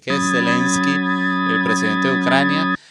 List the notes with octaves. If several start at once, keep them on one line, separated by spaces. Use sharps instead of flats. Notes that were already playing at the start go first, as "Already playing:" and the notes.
F#3 C#4 B5 D#6 G#6 A6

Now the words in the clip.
que Zelensky, el presidente de Ucrania,